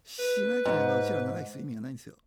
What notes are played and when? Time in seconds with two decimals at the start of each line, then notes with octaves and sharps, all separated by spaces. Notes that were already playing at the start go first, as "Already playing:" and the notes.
0.19 B4
0.65 G#2